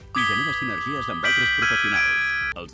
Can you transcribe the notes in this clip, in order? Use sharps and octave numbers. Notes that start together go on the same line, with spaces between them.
D6 D#6 G#6 B6 G7
F6 G6 B6 D7 F#7
E6 F6 G#6 D#7
F6 G#6 D7